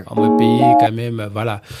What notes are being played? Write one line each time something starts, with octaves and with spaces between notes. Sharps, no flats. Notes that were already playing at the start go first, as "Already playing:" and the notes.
A#3 D#4 G#4 C#5 G#5
D#4 C#5 F5 G#5